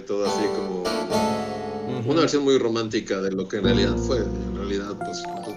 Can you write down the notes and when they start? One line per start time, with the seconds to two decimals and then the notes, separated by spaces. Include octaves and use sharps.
0.25 G3 A3 B3
0.85 A3 A#3 C#4 D4 E4
1.10 D2 G#2 G#3 C#4 A4 E5
3.64 B1 A#2 F3 A#3 B3
5.01 F3 F5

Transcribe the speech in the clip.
todo así como... Una versión muy romántica de lo que en realidad fue. Y en realidad, pues, pues